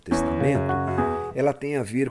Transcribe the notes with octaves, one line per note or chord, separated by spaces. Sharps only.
E2 E3 C#4
C#3
F#2 F#3
F#4
F#2
E2 G#4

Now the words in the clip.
Testamento, ela tem a ver